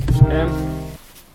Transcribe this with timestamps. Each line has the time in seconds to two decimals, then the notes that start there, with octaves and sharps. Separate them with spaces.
0.12 C2 C3 D#3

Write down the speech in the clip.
Eh,